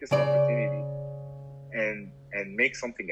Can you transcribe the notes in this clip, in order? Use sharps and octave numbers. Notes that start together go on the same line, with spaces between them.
C#3 D5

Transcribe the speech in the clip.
this opportunity and and make something